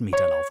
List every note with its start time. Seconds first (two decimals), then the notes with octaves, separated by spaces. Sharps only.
0.13 C#5